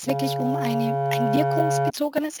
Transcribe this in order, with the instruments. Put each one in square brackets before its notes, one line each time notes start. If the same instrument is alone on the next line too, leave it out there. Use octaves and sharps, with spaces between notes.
[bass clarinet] C#3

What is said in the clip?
es wirklich um eine, ein wirkungsbezogenes